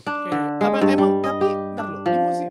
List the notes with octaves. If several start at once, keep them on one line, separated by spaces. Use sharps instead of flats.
D4
D3
G#3
G2
G3
D#5
G4
D4
F3